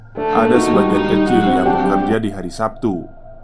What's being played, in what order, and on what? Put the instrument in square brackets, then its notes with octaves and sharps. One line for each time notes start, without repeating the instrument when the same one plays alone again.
[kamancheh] A3 [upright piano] D4
[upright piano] A#3
[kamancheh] D#4 [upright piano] F#4
[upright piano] G3
[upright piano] G3 [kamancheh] D#4
[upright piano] G3
[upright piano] F#3 [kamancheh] F#4
[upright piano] C4
[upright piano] D4 [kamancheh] G4
[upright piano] G3